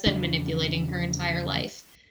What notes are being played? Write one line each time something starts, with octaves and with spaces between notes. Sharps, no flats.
E2 C#3 F3 D4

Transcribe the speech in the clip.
been manipulating her entire life.